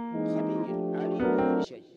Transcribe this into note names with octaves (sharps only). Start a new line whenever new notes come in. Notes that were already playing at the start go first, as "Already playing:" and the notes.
Already playing: A#3
E3 G#3 C4 D#4
F3 A3 D4 G4
F#3 A3 B3 D4 F#4 A#4
C4